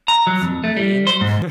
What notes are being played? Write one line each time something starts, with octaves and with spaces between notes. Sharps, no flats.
A#5
F#3
F2
A3
G3
C5
G#2